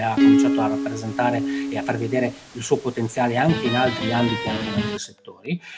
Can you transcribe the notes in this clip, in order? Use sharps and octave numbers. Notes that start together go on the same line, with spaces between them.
C#4 G#4
A3
D#5
E4
C4
A#4
A#4
A2
A3
G#3